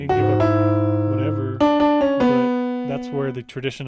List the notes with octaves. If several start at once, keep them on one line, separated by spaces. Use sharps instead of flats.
G#2 F#4
E4
D4
D4
C#4
B3